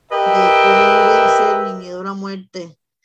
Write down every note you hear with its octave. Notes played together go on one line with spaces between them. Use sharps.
G4 A#4 B4 D#5 E5 G5